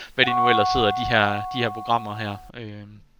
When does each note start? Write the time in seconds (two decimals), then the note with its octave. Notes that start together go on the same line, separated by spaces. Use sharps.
0.23 F#5 C#6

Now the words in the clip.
hvad det nu ellers hedder, de her, de her programmer her. Øh.